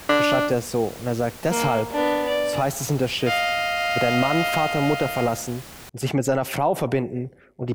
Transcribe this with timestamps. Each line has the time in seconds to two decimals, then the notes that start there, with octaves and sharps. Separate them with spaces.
0.09 D4
1.50 A#3
1.92 B3 D4
2.27 D5
3.24 D#5 F5